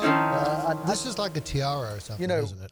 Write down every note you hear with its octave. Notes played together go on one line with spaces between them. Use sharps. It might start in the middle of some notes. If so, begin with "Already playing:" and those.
D#3 F3 C#4 D#4 E4